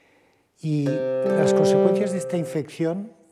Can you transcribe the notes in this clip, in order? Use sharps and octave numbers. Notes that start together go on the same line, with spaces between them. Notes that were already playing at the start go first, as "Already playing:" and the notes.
C3
G3 G4 A4